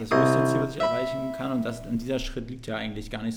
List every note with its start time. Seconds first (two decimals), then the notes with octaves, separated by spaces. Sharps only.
0.11 C2 D#5 D#6
0.80 E5 B5